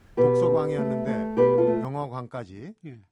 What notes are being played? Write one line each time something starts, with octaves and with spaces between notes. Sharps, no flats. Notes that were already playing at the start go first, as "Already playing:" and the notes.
B2 G4 B4
C4
A3
A3
B2 G4 B4
F4 A4
A3